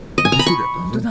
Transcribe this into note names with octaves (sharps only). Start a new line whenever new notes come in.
D#5
G#5
A#5
B5
C#6